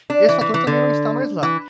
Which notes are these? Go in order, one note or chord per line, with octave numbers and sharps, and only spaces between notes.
D4
E3
E3
E3
D3
E3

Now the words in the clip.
esse fator também não está mais lá.